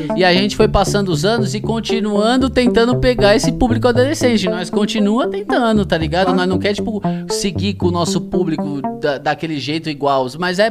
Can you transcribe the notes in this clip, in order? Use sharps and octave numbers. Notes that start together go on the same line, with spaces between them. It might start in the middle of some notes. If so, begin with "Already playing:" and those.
Already playing: D4
A3
C3
D2
D2
D2
C3
D2
G3
G3
D2
G3
C3
C3
E3
A2
A2
A2
A3
A3
C4
G3
C4
D2
D2
C4
G2
G2
F3
A3
G2
G2
G3
G3
G3
A#3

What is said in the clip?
E a gente foi passando os anos e continuando tentando pegar esse público adolescente. Nós continua tentando, tá ligado? Claro. Nós não quer, tipo, seguir com o nosso público da- daquele jeito igual, mas é